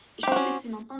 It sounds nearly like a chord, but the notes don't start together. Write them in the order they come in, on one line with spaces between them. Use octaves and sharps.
G4 C4 F#4 C#4